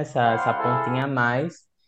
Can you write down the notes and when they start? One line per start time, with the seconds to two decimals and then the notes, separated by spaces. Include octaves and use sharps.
0.23 G3 C4 F5 F#5 C6
0.57 E4 G#4 A4